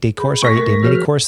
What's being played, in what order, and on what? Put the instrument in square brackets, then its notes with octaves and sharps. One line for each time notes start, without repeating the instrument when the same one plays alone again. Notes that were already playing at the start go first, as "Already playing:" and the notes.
[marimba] G#4 B5
[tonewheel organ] A3 [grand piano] C#6 A#6 B6
[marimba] A#4
[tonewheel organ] F3 F6 [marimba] F#4 G#4 C#5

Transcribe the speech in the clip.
day course, our eight day mini course